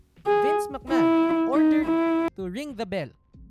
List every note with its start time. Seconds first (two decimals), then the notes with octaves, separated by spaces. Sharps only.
0.26 G#4
0.90 E4
1.54 D#4
1.85 E4